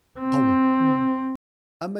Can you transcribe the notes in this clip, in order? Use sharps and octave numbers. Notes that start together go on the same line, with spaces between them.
C4